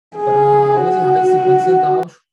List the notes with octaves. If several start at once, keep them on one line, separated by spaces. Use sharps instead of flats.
G#4
F#4